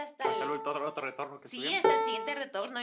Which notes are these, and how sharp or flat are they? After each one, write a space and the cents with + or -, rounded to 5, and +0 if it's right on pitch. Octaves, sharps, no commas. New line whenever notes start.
A4 +10
A4 +25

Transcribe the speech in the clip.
hasta, Hasta el... el otro, otro retorno que Sí, hasta el siguiente retorno.